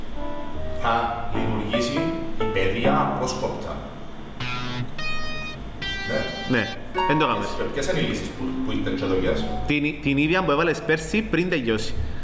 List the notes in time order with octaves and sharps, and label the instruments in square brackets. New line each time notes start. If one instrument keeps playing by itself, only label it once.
[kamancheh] D4 E4 [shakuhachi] D5
[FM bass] D#2 [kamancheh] G4 [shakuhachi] D#5
[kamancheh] F5
[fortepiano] A1
D5
E4
A4
C#2
[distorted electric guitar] B2
D#5
G4
[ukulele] F#4 C#5 A#5
[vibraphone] C4
C#4
C#4
A3
F#5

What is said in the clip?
θα λειτουργήσει η παιδεία πρόσκοπτα. Ναι. Ναι, δεν το έκαμε. Και ποιες είναι οι λύσεις που, που είστε και δοκιές. Την, την ίδια που έβαλες πέρσι πριν τελειώσει.